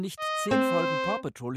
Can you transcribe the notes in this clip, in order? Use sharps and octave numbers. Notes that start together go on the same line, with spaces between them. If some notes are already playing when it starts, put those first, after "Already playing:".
D#5
C4 C5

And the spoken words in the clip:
nicht zehn Folgen Paw Patrol